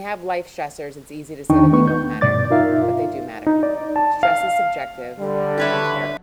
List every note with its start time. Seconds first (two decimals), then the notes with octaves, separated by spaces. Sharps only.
1.50 E2 D#3 D4 D#4 G5 C#6
1.71 A3 B3 B4 C#6
1.88 G6
2.21 G2 B2 D5 D6 A6
2.50 D#4 F4 A#4 E5 F5
3.47 D#4
3.63 D5
3.96 A5
4.23 F5
5.19 D3 G3
5.58 G4 B4 C#5 E5